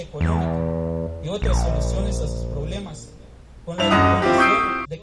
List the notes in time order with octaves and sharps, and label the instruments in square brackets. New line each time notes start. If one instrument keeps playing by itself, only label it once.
[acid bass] E2
A#1
[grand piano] G2 E4 F7
D#1 F#2 D#5 F#5 D#6
C4 E4 F4 G4
C#6 D#6 E6 G6 C7 D7